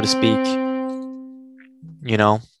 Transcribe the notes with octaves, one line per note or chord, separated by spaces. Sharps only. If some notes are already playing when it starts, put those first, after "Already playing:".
Already playing: C4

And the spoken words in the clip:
to speak. You know,